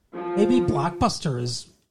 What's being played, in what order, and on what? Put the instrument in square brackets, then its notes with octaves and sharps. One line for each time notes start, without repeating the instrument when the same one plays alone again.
[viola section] F3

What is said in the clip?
Maybe Blockbuster is